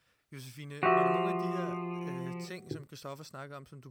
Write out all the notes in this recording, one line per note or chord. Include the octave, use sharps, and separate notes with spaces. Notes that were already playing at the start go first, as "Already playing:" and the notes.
F3 F#4 G4 E5